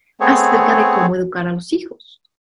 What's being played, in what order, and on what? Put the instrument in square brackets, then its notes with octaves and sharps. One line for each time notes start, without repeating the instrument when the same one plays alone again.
[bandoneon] A3 B3 C4 G#4 C#5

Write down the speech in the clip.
acerca de cómo educar a los hijos.